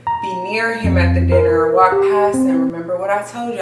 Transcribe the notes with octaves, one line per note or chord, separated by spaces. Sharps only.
A#5
F2
A#4
G4
C4